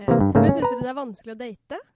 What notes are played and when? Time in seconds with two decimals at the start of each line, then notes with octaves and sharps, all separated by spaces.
0.08 C3 E3 A#3
0.20 G2
0.35 G#2 C#3 A3 A#3
0.49 C#4
0.62 B4 A#5